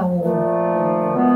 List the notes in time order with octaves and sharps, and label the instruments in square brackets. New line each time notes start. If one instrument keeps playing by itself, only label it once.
[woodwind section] A#2 F3 A3
B2 G#3 B3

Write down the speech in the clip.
O, o